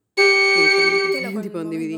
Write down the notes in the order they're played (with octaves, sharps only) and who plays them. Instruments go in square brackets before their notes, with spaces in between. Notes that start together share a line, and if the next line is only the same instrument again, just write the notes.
[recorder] G4 [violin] C#7